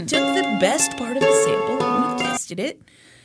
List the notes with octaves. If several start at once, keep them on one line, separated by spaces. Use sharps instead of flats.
C#4 F5
A5
A4 C#5 F5
B3
F5 G5